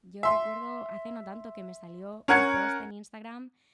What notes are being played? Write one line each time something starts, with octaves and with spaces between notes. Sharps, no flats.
E5 C6
C#4 A#4 F#5 G#6 C#7